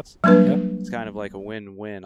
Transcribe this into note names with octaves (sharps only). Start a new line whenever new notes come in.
F#3 G3 A#3 D4 B4